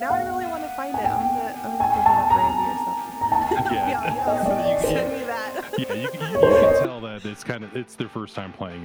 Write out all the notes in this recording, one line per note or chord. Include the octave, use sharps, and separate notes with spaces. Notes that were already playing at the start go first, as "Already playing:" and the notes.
Already playing: F5
F#5
G#5
G5
G#5
A5
A#5
A#5
A5
G5
G#5
G#5
D#5
D5
D5
C5
C#5
C5
C#5
D#5